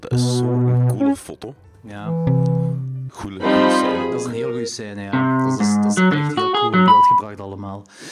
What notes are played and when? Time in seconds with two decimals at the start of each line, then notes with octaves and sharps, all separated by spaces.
0.12 B2
1.00 C#4
2.01 E3
2.27 C3
3.42 F3 G3 C4 D#4 C5 B5
3.92 G#4
4.32 A#4
5.13 C3
5.60 G#2
5.97 F#3
6.12 D3
6.37 F#4
6.54 G#4
6.74 F#3
6.88 B5